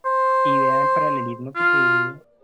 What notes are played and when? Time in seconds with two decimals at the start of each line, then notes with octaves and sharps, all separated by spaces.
0.05 C5
1.56 F4